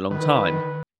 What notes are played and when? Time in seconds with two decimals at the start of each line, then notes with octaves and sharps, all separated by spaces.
0.11 D#3 B4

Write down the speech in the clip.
long time,